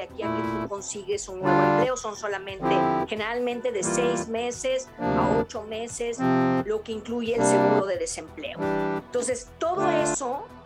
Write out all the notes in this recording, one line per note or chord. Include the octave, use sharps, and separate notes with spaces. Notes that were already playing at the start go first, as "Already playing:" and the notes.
A#2 A3 E4
D3 G3 D4 F4
D3 F3 C4 E4 G4
E3 G3 A#3 F4
D2 C3 F3 A#3 D4
C3 F3 C4
C3 G3 A#3 D4
E3 G3 D4 G4
D3 A3 D4 F4